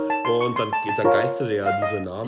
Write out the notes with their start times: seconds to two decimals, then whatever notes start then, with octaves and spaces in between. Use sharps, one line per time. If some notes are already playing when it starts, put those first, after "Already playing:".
Already playing: D#4 A#4 C#5
0.10 A5
0.25 C6
0.41 C#6
0.56 C6
0.73 A5
0.89 A5
1.04 F4 A#4 C#5
1.66 F5
1.82 D#5